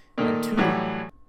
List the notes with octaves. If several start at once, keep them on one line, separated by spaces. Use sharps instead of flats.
A#2 D#3 A3 A#3
A2 E3 F#3 G3